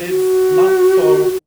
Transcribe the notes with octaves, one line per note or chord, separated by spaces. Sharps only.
F#4